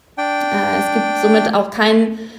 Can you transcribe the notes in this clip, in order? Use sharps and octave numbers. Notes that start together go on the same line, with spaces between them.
D4 G5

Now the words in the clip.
Äh, es gibt somit auch kein